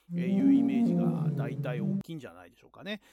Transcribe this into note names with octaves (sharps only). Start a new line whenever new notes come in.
F3
G3
C#4
A#3
A#3
F3
E3
D3
C#3
D3
D3
G3